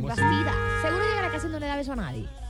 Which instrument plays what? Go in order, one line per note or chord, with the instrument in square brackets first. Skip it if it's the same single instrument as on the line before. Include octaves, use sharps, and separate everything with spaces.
[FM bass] G2 [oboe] G#4 [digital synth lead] A#4 [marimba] A#5 A6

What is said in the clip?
Bastida, seguro llegará casi no le da beso a nadie.